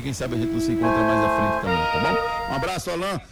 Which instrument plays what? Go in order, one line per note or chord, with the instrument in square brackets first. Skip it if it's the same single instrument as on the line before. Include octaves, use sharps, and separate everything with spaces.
[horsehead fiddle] E4
[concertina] A3 C5 G#5
[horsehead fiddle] A#4 D#5 [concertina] F5 A#5